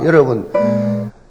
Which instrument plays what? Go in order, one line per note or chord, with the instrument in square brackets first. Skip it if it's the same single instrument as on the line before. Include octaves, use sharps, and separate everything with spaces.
[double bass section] A#2 G#3 A#3 [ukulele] B4 D5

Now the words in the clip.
여러분